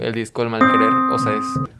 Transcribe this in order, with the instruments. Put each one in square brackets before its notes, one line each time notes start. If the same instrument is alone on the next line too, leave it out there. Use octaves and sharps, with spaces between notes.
[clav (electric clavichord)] C4 [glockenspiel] D#6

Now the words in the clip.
el disco El Mal Querer, o sea, es